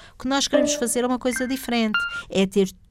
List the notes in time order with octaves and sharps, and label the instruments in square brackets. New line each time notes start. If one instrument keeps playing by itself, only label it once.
[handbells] D4 D5 D#5
G6 C7
[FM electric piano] F6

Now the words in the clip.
O que nós queremos fazer é uma coisa diferente, é ter